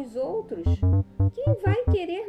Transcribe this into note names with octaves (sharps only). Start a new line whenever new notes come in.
F2
F#2
G2
G2
A2
G#2
F2